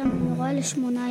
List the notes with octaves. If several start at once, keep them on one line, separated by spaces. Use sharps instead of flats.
B3
F3
E3